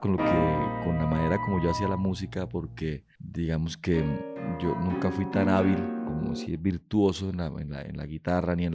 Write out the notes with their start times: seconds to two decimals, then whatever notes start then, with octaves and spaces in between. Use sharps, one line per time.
0.18 A#1 G3 A#3 C4 D#4 B5 A6 C7
3.93 C#4 A#4 C#5 D5
4.36 C#3 F3
4.63 A2 B5
4.90 C#3 F#3 G3 C4 C#4
5.32 D#3 A#3 D4
5.57 D#3 F3 C4 F#4 G4 C#5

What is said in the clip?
con lo que, con la manera como yo hacía la música, porque digamos que yo nunca fui tan hábil, como decir, virtuoso en la, en la, guitarra, ni en